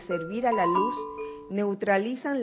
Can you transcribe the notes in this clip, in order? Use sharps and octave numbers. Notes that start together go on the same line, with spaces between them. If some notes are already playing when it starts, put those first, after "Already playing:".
Already playing: F4
B4
B4
B4 B5
C6
D4 B5 D6
A4
A4